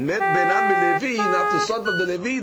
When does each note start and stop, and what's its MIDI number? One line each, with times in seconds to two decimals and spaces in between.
0.20 0.97 67
1.18 1.64 68
1.85 2.04 90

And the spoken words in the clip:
Met benam Levi. Now the son from the Levi